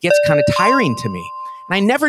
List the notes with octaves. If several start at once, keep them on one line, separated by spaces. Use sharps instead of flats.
D5
C6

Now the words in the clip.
gets kind of tiring to me. And I never